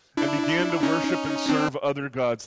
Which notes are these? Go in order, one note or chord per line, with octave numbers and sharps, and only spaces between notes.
D4 E4
C#4 D#4
C4 D4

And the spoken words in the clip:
and began to worship and serve other gods.